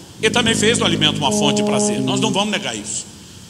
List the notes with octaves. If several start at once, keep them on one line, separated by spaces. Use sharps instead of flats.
G#1
G#3
C3